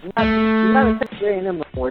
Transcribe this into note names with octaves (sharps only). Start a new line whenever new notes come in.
A3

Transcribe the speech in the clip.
You're not you're not in Texas A&M no more.